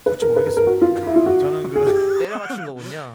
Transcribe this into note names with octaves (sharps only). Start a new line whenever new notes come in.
B4
A#4
B4
A#4
A#4
F#4
F4
E4
F4
F#4
G#4
G4